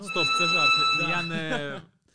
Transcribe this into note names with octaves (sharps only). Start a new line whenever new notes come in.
E6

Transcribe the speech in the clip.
ну, Стоп, то есть- це жарт. Не- Да. Я не